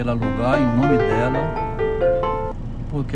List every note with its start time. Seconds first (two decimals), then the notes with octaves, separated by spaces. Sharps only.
0.22 C4 E4
0.45 E5
0.53 D4
0.67 A5
0.83 F4
0.89 A4
1.00 G4
1.11 E4 A4
1.34 A#4 E5
1.56 A4 A5
1.79 G4 A4
2.01 F4 C5
2.23 A4 C6